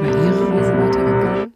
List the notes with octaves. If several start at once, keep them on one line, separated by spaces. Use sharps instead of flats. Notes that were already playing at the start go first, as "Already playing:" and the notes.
Already playing: G3
C2
G3
G3
C2
C3
C2
C2
G3